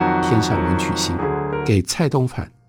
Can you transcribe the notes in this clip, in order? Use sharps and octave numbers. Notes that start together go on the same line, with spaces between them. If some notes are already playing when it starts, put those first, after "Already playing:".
Already playing: F2 D#3 F#3 F#4
F2 D#3 F#3
D2 D3 F#3 G#4
A#4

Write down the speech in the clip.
天上文曲星，给蔡东藩